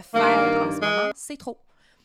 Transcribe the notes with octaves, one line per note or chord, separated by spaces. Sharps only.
G2 D#3 A#3
G#3